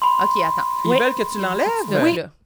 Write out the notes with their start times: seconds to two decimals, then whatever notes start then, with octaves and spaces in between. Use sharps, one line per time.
0.02 B5 C6